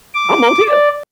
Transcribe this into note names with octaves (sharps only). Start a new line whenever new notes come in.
D6
D5